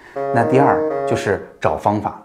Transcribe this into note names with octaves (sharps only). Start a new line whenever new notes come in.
C#3
D#3
C#3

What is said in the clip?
那第二就是找方法。